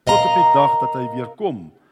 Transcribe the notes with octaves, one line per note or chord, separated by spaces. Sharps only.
A#4 D#5 F5 A#5